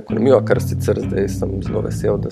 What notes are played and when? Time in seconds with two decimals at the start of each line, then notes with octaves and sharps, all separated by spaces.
0.10 A2 A3
0.54 F#2 C3
1.02 B1 G2 G3 C#4
1.65 A1 D2 G#2 D3